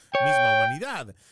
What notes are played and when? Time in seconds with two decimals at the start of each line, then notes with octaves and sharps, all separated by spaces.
0.15 C#5 G5